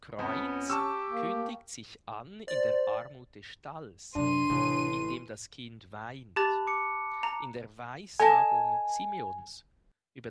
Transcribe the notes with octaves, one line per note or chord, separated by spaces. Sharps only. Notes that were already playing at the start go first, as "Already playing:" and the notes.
F2 B3 C#4
G4 A5 C#6 E6
A#3
C5 D5
F#2 C3 D4 C6 D#7
A1 C3
G4 A5 B5 F#6 A6
D6 C#7
A#5
A4 D#5 G#5 A5